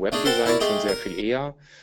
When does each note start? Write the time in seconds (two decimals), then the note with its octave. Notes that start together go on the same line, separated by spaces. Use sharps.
0.12 A3 D4 D#4 G#4
0.25 A4 A#4 C5 F#5 G5 A5
0.46 E4 A#4 C#5 D5
0.60 G#3 A3 G4 G#4
0.88 A#4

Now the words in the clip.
Webdesign schon sehr viel eher,